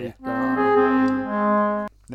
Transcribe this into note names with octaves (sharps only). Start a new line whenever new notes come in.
C4
G#4
C4
G#3